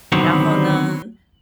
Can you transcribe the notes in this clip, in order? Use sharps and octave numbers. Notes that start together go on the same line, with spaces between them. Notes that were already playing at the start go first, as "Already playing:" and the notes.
D3 D#3 F#3 B3 C4